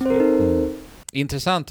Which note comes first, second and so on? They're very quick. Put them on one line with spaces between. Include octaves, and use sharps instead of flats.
C4 C5 A#4 A4 D#4